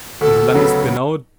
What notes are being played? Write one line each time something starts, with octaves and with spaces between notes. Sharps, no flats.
D2 A4
C#3 F#3 B3